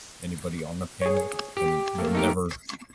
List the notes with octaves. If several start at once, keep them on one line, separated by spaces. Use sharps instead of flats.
G#4 C#5
G4
A3 A#3
D#4 G4 A#4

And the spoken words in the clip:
anybody on the panel. I mean, you'll never,